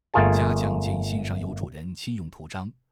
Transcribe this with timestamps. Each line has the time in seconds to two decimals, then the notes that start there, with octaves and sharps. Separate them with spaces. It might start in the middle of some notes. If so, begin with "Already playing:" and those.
0.14 G1 A3 A#3 F4 G#4 A5